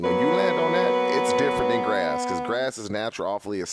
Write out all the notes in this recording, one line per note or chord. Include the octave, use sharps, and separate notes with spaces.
F#3 A#3 B3 B4